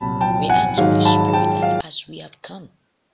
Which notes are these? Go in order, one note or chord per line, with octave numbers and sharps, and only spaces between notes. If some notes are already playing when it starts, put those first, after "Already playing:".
Already playing: C2 A#2 F#3 A5 B5
G5 A5
F#5 G#5
G#2 D#3 F#3 F5
A5 B5
G5 A5
F5